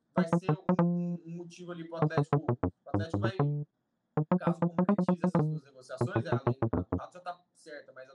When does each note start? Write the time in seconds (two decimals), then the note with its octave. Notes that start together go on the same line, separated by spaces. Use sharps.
0.17 F#3
0.33 F3
0.49 D#3
0.69 F#3
0.79 F3
2.02 D#3
2.17 D3
2.33 D3
2.48 B2
2.63 F#2
2.94 G#2
3.14 G#2
3.24 A#2
3.39 D3
4.17 D#3
4.31 F#3
4.47 F3
4.62 F3
4.78 F#3
4.89 G#3
4.98 F#3
5.08 F#3
5.24 F#3
5.35 F3
5.39 D#3
6.01 B2
6.16 A#2
6.32 B2
6.47 B2
6.62 A#2
6.73 F2
6.77 F#2
6.92 F#2